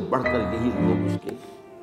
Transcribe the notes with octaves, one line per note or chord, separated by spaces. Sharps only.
E1 D#5 B6
G#2 F3 D4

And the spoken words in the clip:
بڑھ کر یہی لوگ اس کے